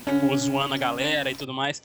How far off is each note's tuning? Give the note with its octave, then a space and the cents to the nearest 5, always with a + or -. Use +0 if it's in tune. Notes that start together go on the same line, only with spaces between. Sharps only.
D3 -40 C#4 +0